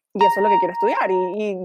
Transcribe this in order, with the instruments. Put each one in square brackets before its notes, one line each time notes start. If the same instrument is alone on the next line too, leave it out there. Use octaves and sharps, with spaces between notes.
[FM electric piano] A#5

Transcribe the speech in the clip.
y eso es lo que quiero estudiar. Y,